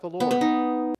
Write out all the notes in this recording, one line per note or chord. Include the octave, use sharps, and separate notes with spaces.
B3
B3
D#4